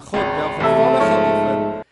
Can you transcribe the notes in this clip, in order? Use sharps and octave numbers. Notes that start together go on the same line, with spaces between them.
G#1 C#2
B1 E2 C3 A3 E5
G#2 F3 C#5